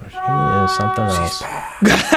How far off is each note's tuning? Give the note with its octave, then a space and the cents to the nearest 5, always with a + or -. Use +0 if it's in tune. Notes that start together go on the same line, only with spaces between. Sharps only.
F#4 +35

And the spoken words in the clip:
She is something else.